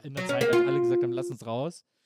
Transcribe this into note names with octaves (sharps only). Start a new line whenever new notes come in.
F#3
C#4
A#3
F4